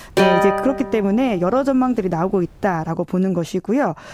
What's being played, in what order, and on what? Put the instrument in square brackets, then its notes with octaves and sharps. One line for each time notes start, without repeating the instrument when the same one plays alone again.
[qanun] G3 D5 D#5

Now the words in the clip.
네, 이제 그렇기 때문에 여러 전망들이 나오고 있다라고 보는 것이고요.